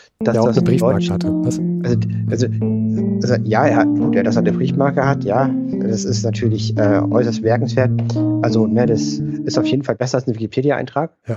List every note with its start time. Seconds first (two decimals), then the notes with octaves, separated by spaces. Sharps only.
0.21 A3
0.55 F3
0.89 F3
1.24 D#4
1.59 F3
1.93 A2
2.28 A2
2.62 A3
2.97 G3
3.31 A#2
3.65 D4
4.00 A#3
4.35 F3
4.69 C3
5.04 C3
5.39 C4
5.73 G3
6.08 A2
6.42 A2
6.77 D4
7.12 A3
7.46 A#2
7.81 A#2
8.16 D#4
8.50 A3
8.85 D3
9.19 D3
9.54 D#4